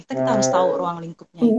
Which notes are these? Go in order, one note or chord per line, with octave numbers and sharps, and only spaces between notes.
C3
C#4 A4 B4 C#5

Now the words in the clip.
Kita kita harus tahu ruang lingkupnya hmm.